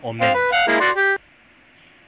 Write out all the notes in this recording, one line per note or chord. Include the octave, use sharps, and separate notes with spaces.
C4 F5
B4
F5 F#5
G#3 A#3 E4
F#4 D5 C6
G4